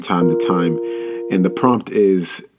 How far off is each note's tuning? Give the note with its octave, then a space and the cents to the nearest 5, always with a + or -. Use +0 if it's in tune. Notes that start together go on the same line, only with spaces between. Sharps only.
F4 -10 A#4 +0